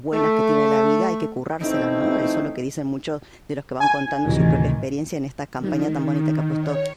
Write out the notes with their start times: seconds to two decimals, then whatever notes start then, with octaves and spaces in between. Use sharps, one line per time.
0.13 A3
1.61 A2 E3 A3 C4 D#4 E4
3.80 G#5
4.25 D2 A2 C3 D#3 E3
5.56 D#3
6.59 C#5